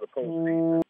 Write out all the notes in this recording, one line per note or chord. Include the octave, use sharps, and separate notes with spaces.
E3